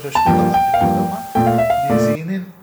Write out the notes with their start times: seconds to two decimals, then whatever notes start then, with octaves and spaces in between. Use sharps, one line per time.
0.15 A5
0.26 G2 F3 A#3 G5
0.54 G5
0.74 F5
0.81 G2 F3 A#3 G5
1.35 A#2 A3 G5
1.47 F5
1.58 E5
1.70 F5
1.89 A#2 A3 D5